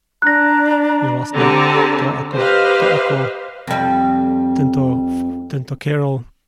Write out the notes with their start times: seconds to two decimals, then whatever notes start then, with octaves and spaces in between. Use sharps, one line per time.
0.22 D4 A#5 F#6 A#6
1.35 D3 C4 G4 A5 A#5
2.35 G4 B4 C5 D#5 F5
3.67 F2 G3